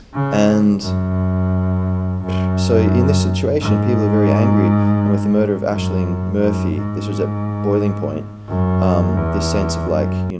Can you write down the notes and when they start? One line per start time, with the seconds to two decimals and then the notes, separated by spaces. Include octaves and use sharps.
0.14 C#3
0.83 F#2
2.23 F#2
3.61 G#2
5.70 F#2
6.39 F#2
6.74 G#2
8.48 F#2
9.17 E2
9.88 F#2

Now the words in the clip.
and so in this situation, people are very angry. And with the murder of Ashling Murphy, this was at boiling point. Um, this sense of like, you